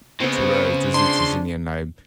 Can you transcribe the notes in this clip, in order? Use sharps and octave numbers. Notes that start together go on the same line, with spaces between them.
C#3 G#3 B3 C4
D4 C6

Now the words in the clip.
除了就是几十年来